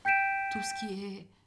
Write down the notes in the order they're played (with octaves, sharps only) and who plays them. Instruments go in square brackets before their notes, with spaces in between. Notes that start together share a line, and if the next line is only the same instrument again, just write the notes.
[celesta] G5 G6 B6 D7 E7